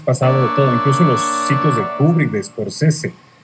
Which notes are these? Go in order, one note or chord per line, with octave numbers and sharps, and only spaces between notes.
A#3 D4 C#5 D5 E5 F#5